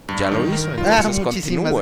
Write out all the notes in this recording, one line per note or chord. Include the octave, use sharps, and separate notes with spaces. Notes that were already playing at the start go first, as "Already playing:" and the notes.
G2
D#3
A#4
F4
C#7